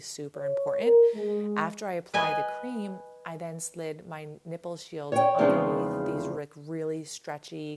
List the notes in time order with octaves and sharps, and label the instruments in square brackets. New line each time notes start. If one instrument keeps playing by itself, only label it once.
[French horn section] C#5
A#4
G#3
[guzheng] B4 D#5 G#5
[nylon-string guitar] C#5 G5
E2 C#3 F3 G#3 C4 D#4